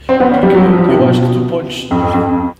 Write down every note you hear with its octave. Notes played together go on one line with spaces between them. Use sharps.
C4
B3
C#4
G3
F#3
F3
F3
C3
B2
F2
F2
F2